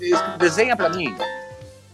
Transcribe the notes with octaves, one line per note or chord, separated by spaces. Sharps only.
E3 G3 F#4 E5 A#5
E3 F#3 C#4
D#3 A3 E4 G5
F#4
C5 A5 A#5